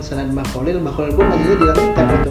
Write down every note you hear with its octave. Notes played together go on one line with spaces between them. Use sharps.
A#1
E6
G#4
B2
E1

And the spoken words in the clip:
sanad Baholil Baholil pun ngajinya di langitan Iya, gitu